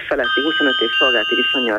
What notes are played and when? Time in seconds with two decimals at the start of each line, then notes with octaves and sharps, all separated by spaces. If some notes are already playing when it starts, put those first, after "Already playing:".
0.24 D#6 G6 G7
0.47 F#7
0.70 G7
0.93 F7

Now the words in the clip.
feletti, 25 év szolgálati viszonyjal